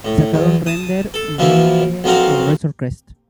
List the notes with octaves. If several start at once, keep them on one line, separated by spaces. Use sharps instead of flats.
A2
E2
A5 D#6
A4
B2 E3 F3 A#3 E4
B1 F3 A#3 C4 F#4 F5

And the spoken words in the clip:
Sacaron render de el Razor Crest.